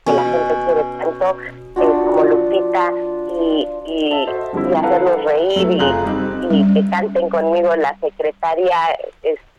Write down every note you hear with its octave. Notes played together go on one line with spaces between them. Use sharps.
B2 C#4
D4 F4 F#4
F3
E5 A5
F#4 A4 C5 D#5 E5
D3 F3 G3 C4 E4
A4 B4 F5 F#5 A5 A#5
F#3 A3
F1 F4 G#4 A#5 F#6
G3 C4 D#4
G3 C#4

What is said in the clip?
que la gente quiere tanto, eh, como Lupita, y, y, hacerlos reír y, y que canten conmigo la secretaria es,